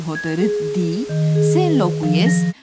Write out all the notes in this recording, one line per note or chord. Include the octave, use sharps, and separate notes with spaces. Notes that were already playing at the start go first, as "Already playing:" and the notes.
G#6
G#4
D#3
G#4
B4
F3
A#6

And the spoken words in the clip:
hotărât die se înlocuiesc